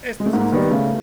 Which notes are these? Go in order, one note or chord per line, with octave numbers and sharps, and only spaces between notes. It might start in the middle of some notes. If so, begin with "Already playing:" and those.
G#3
A3
G#2 A#3
D#3 G3 B3
C#3 A3